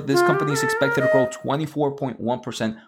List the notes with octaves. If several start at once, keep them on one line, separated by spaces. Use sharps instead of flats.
F4
G4
A#4
A4
A#4
D#5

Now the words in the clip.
this company is expected to grow 24.1%